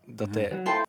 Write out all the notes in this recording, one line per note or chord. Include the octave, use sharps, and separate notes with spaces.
F#3
A3 E4 F4 C5 G5 A5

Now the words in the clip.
dat, hij,